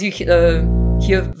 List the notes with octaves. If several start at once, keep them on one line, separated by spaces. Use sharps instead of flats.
A#1